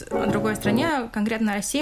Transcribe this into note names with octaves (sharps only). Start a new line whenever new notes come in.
A3 C#4 G4 A#4 F#5
A2 C#3 C#4
A#2 C#3 G3 B3